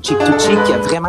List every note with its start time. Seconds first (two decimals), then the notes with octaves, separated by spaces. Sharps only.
0.08 G#4
0.20 D4
0.32 A4
0.44 G#3
0.56 B4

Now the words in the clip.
Chick to Chick, qui a vraiment